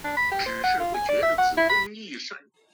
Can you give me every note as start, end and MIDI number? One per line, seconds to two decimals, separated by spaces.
0.04 0.13 62
0.17 0.30 83
0.31 0.43 67
0.46 0.59 72
0.64 0.78 78
0.80 0.90 65
0.94 1.06 80
1.09 1.22 74
1.23 1.33 76
1.38 1.50 78
1.57 1.66 64
1.69 1.82 83